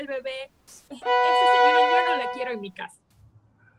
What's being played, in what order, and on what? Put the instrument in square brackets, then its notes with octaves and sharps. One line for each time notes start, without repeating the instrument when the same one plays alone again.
[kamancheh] B4 F#5